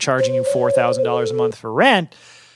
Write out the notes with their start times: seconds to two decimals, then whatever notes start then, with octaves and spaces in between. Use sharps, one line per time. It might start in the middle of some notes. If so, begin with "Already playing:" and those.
0.19 C5
0.46 C#5
0.73 C5
0.98 C5
1.03 A4